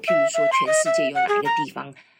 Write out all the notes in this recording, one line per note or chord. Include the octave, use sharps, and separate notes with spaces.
E5
E5
C6
D#5
E5
F#5
G#4
A#5